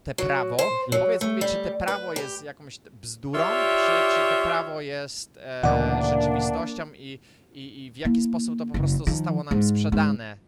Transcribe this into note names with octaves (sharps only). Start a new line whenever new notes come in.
F#3
C5
F#3
A3
G3
B4
G4
F4 G4 C#5 D5 E5
D2 A#2 C#3 E3 A#3 D4 D5 F#5
A#3 E4
F#1 F#3
D#3 F3
G#2
G#2